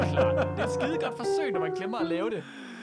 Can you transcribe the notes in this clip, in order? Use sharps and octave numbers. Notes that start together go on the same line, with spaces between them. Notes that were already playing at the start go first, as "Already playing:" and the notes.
Already playing: F#2 D3 F3
C5
B4
A#4
G4
F#4
E4